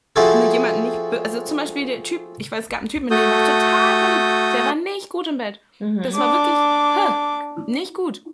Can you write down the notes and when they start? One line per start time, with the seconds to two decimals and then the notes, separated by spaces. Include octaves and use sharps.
0.16 F3 C4 E4 F#4 G#4 A4
3.11 A3 F#4 A4 D#6 G6
6.15 D4 D6